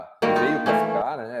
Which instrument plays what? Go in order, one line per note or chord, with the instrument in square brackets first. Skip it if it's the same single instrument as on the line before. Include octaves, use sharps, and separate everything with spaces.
[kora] D#3 G3 A#3 F#4
D#4 F4
E3 A3 A#3 C#4